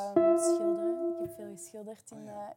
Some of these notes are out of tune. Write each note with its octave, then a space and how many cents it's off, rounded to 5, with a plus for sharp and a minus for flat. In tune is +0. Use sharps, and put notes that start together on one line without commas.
F4 -30 E5 +0